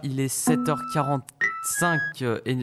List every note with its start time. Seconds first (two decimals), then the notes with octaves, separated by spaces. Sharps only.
0.47 B3 E6
1.41 E6 A#6 B6
1.74 G#6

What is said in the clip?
Il est 7h45 et